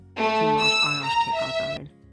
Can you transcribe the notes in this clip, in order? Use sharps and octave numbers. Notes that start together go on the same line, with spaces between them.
A3
E6
A#5
E5